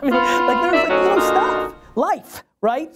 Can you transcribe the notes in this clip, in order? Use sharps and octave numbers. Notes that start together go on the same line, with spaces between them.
B3 F4
F#2 D#4 D5 E5
F#3 A3 C4 C#4 D#4 F#4
A#2 D3 D#4 F4 F#4 D#5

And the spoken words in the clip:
I mean, like there was like you know stuff, life, right?